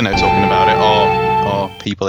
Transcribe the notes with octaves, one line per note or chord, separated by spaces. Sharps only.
C2 F#2 A#2 A4 A#4 F5 G5 A5